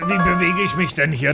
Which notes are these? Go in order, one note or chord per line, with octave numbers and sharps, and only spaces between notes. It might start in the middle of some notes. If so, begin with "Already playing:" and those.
D5
F5
C#5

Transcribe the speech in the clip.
Wie bewege ich mich denn hier?